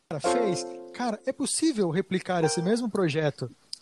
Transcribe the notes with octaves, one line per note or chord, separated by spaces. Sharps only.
C4 F4 A4 C5 C#5 F5
A#4 G5